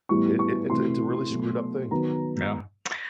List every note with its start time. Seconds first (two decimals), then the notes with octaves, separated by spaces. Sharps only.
0.09 A2 E3 G3 B3 C#6
0.39 C#6
0.70 C3 E3 A3 C6
1.31 B2 F#3 A3
1.91 D#3 F#3 B3 A#5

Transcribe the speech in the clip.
It, it, it's, it's a really screwed up thing. Yeah.